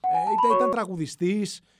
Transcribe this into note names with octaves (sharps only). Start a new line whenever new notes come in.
F#5
G#5
A5
B5
F#4 C#5 C#6